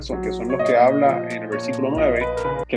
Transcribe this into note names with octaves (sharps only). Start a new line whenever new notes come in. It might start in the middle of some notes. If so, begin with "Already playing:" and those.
F#3
C#5
A#2 D#5
F3
A#2 C#5
F3 D#5
B4
A#4
C#3 B4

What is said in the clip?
Son, que son los que habla en el versículo 9, que